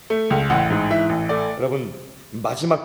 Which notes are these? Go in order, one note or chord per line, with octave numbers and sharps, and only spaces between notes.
A3
C#2
A1 F#5
G#2
E3 E5
A1
A3 D5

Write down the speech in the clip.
여러분 마지막